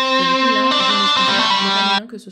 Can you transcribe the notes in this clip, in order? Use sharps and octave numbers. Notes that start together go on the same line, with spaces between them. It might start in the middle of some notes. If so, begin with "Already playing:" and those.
Already playing: C4
D4
C4
D4
C4
G3
A3
G3